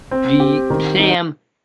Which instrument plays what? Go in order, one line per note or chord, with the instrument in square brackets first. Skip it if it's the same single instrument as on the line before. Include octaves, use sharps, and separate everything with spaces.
[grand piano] C4
G4
D#3
D#4